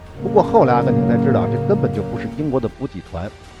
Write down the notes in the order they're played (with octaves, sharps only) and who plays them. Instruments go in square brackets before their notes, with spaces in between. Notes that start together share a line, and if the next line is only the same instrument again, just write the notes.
[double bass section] A2 C#3 F#3 A#3